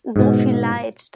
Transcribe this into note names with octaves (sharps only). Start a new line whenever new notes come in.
G#2 B2